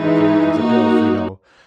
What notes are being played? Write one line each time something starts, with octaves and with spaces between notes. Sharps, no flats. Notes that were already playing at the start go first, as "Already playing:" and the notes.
Already playing: E3 G#3 D#4
A#3 D#4 F#4